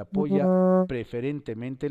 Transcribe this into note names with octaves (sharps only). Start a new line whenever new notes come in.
G3
G3
F#3